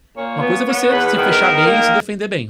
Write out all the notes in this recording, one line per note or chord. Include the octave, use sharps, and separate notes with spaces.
A#2 C#5
B3
B3
E2 B4
D#3
A#4
D#3
A#3 A#4